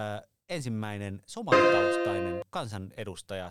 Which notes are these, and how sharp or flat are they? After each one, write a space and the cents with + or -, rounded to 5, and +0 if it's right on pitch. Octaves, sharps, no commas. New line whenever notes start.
F4 -20 C5 -20 D#5 +0